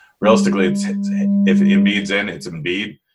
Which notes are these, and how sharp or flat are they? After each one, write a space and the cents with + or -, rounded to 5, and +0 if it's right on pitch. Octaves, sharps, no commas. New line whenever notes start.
G3 +35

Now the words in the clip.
realistically, it's if Embiid's in, it's Embiid.